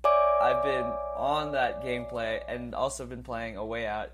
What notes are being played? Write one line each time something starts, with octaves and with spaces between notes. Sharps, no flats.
C#5 D5 E5 G#5 D6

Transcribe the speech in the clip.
I've been on that gameplay and also been playing A Way Out.